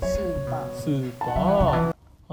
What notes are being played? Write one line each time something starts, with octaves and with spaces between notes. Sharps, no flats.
F#3 C#5
A3
C#3
B2
A5
F#5
F#3 E5
E3 F#5
F#5
C#3
A5
E3